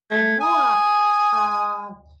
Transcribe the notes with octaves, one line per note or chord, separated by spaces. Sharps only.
A3 G#6
G#5 D#6